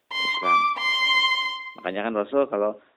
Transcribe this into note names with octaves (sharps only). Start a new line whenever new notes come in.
C6
D6
C6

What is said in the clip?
Islam. Makanya kan Rasul kalau